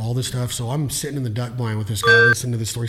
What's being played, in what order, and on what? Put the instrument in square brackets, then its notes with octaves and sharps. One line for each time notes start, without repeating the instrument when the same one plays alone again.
[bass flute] A#4 [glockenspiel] D6 G6